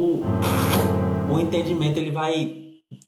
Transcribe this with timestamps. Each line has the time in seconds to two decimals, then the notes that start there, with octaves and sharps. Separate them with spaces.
0.22 F#2 A2 D3 G#3 A3 C4